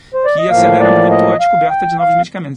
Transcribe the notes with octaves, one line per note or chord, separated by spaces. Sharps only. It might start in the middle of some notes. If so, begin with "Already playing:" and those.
C5
D5
D#5
A2 F3 A#3 F5
D5
D#5
F5
G5
F5